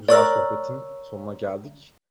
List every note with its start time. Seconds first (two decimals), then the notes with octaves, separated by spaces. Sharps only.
0.08 A#4 C#5 D5 C#6 E6